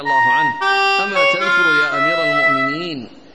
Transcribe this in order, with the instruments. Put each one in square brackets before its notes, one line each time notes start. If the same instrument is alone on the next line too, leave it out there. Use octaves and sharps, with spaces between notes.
[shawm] A#5
G4
C#5
F4
E5